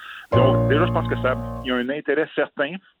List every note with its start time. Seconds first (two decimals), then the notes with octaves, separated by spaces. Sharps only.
0.32 A#1 C#5 C6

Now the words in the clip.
donc, déjà, je pense que ça, il y a un intérêt certain.